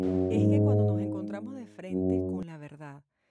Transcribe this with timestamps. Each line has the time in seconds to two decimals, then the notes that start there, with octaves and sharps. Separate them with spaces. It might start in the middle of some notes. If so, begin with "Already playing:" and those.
Already playing: F#2
0.31 G#2
1.90 F#2